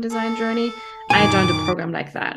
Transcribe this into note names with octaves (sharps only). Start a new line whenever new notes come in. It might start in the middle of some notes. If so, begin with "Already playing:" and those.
A4
F#2 A#2 D#3 G#5 D6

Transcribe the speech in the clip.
design journey i joined a program like that.